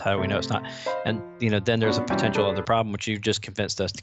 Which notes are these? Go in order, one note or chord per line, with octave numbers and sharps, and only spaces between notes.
C3 A3
C5 D#5 F5 B5
F3
A#2 B3 C#4 D4 F#4
C3 E3 F#3 G3 C#4 D4
D4 G#4 A4 B4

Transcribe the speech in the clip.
How do we know it's not? And you know then there's a potential other problem which you've just convinced us to